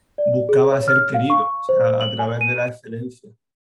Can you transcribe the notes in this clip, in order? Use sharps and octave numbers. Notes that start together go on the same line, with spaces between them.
D5
G#4
C#5
F6
F5
C#6
C5
F#7
G#5
D#7